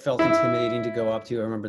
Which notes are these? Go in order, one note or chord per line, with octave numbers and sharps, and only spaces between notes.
E4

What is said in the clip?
felt intimidating to go up to. I remember